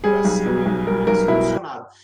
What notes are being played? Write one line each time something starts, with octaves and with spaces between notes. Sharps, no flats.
G3 G#4
B1
B2
B1
G3 A#4
B1 A#4
B2 E4